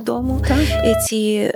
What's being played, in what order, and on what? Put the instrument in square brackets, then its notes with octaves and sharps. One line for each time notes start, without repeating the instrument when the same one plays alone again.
[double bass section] D2 G#2
[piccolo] E5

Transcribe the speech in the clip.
дому. Так. І ці